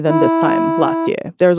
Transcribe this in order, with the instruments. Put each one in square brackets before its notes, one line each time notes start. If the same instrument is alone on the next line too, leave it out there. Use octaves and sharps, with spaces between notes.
[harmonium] E4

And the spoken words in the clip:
than this time last year. There's